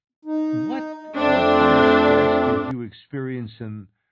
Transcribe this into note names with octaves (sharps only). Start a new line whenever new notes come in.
D#4
F2 A3 C4 D4